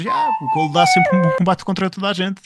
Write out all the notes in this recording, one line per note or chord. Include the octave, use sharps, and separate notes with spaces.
C6
A#5
A5
A5
G5
G5
F#5
D5
C5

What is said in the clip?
Já, o Cole dá sempre um bom combate contra toda a gente.